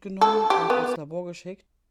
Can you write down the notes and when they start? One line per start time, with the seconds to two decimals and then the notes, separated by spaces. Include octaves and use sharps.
0.21 A4
0.50 G4
0.70 B3